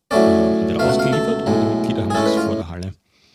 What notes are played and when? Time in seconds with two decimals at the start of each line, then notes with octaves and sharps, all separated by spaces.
0.11 A2 F#3 A3 C#4 D5
0.79 C#2 B2 A3 F5
0.89 F#5
0.99 F5
1.13 A4
1.46 B1 A2 G#3
2.10 G#4
2.15 A2 G#3 C#4 A4
2.26 B4
2.37 F4